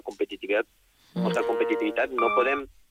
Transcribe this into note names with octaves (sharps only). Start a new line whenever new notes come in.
A#2
G#3 D6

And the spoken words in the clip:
competitivitat. Molta competitivitat. No podem